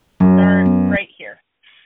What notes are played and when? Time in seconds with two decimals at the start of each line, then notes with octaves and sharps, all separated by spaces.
0.20 F#2 F#3
0.43 F#3
0.66 B3